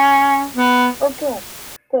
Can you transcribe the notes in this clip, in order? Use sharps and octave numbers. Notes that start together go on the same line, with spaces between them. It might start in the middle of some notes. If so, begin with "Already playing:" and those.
Already playing: C#4
B3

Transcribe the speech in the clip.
Oh, good. Good.